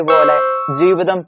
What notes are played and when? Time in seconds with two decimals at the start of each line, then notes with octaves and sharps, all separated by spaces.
0.08 C5 C#6 E6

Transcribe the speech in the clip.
പോലെ ജീവിതം